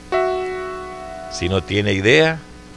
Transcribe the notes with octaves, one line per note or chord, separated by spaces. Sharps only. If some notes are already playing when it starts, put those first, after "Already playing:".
F#4 E5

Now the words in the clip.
Si no tiene idea